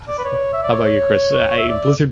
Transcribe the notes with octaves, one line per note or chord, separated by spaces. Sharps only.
D5
B4
C#5
E5
D5
C#5
E5
D5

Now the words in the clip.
Just- how about you, Chris? Uh, I, Blizzard